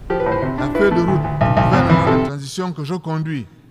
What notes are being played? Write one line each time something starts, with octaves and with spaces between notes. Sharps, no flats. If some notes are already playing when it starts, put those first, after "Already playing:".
F3 G4
B4
A2
C5
C3
D4
E4 B4
A3
D2
D2
B1
B1
F2
E3
C3 A4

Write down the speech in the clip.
La feuille de route du gouvernement de transition que je conduis